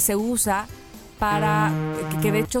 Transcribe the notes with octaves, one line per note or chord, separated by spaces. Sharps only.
D#3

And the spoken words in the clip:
se usa para, eh, que, que de hecho